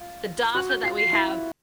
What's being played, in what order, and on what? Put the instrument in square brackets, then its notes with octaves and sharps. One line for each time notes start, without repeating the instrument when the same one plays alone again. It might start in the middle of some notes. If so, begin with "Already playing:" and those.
Already playing: [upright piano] F4
[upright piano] F#4 [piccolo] F#6
[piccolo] G6
[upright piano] F4 [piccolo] C7
[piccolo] C7
[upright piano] E4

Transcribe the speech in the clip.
the data that we have